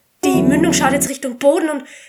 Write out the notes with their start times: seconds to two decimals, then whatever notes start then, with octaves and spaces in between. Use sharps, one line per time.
0.23 F#4
0.34 E2 D3 F#3 C#4 E4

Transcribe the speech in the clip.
die Mündung schaut jetzt Richtung Boden und